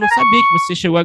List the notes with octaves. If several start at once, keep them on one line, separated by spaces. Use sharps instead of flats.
G#5
A#5
C#6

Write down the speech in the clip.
não sabia que você chegou a